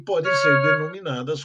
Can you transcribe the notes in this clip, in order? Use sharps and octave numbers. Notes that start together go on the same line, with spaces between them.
C#5 F6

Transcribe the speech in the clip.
podem ser denominadas